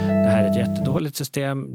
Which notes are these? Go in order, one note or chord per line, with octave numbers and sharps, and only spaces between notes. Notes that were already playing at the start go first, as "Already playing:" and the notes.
Already playing: G2 E3 G3 A4
E5
D3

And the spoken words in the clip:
det här är ett jättedåligt system.